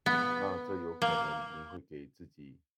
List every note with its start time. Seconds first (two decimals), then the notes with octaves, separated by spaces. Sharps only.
0.06 B3
1.02 A#3